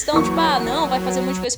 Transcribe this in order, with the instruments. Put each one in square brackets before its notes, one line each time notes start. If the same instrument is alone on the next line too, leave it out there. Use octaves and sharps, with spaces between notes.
[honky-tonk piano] E2 A#3 C#6 [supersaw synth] F#3